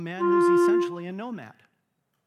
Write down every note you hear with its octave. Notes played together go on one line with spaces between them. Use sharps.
F4